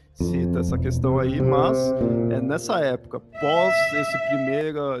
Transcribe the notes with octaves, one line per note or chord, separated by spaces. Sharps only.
F2
E1
C3
C3
A#2
E5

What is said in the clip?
cita essa questão aí, mas é nessa época, pós esse primeiro,